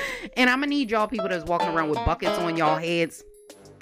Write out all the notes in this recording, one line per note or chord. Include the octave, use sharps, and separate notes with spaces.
E5
G3 B4 A5
A#3 A#4
G3 G#3 E4 G#4
F#3 C#4 E4 A4 C#5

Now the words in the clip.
And I'm gonna need y'all people that's walking around with buckets on y'all heads.